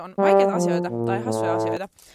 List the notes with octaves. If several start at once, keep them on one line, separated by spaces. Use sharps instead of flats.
G3
F3
A#2
A2